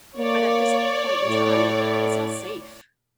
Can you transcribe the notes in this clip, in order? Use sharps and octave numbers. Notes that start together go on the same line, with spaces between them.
A#3 C#5 D5
A2